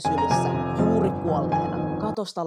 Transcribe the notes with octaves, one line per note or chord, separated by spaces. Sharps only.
F1 G#5
A#5
F2 C3 F3 G#5
F1
F2 C3 F3
G1
F2 D#3
G1 G#5
F2 D#3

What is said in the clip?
sylissä juuri kuolleena. Katosta